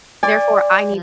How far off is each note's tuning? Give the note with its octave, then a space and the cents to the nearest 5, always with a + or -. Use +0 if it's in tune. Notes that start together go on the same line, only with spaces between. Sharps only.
D5 +0 G#5 -40 C6 -10